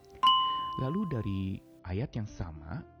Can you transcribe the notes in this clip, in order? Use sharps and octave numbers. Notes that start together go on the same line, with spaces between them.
C6 F#7